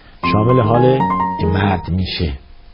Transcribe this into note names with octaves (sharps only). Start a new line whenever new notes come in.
F2 C6
C6
D#3 G#3
G#5
F#2 A#5
C6
A#5
D#3 G#3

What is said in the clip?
شامل حال مرد میشه.